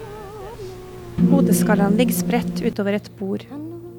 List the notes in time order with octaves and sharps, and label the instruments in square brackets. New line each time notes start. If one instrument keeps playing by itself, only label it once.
[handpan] F3 F#3 A#3 B3